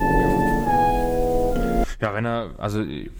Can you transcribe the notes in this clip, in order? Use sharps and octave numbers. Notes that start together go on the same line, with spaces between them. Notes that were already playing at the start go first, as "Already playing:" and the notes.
Already playing: F#1 F2 D3 F#3 A#3 A5
G#2 E3 G#3 B3 G#5
F2 C#3 F3 A#3 F5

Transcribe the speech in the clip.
Ja, genau. Ja, wenn er, also